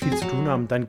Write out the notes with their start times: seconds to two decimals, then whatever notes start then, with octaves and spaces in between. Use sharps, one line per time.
0.02 C4
0.12 G#4
0.22 F#3